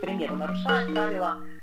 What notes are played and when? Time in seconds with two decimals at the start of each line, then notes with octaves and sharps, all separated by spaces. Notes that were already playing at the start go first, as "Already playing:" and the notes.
Already playing: G#4
0.08 A#3
0.29 F#3
0.49 F#3
0.68 F#3 A#4
0.88 D#4
0.96 A#4